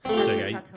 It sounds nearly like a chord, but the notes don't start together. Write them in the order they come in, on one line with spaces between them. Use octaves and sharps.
C4 A3 F4 G4